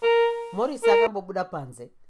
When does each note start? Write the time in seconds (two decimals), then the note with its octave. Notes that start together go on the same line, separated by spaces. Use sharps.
0.03 A#4
0.84 A#4